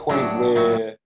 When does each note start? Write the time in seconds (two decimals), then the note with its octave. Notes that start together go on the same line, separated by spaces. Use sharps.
0.09 A2 F#3 D4
0.55 A2 F#3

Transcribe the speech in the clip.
point where,